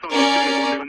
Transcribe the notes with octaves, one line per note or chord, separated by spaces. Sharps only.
C#4 A#4 D5